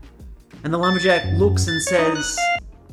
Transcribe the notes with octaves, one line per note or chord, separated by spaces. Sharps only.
A6
F#2
F#2
A6
C#5
D#4
F#6
F5